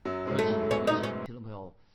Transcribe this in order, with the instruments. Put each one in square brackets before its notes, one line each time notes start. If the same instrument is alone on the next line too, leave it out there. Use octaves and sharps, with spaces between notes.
[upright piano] F#2 F#3
G#2 G#3
[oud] A3
[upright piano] A2 A3
[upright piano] B2 B3 [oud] C#4
[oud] D#4
C#4